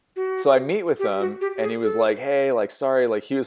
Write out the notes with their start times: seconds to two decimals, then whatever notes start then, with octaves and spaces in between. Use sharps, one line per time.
0.16 F#4
0.99 G4
1.20 F#4
1.41 G4
1.62 G#4
1.83 A4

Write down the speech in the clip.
so I meet with him and he was like, hey, like, sorry, like he was